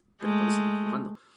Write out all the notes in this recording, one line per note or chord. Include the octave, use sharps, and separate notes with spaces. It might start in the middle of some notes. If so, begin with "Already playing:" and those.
G#3 A3